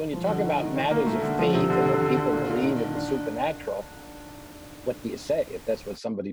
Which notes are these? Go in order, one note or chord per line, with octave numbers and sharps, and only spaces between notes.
F3
D3
D#3
D#3
D#3
A#3
A3
D3
F3
C3
D3
D3
D3
D3
A#2
A#2
D#3
D4
D4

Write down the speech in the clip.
when you're talking about matters of faith and what people believe in the supernatural, what do you say if that's what somebody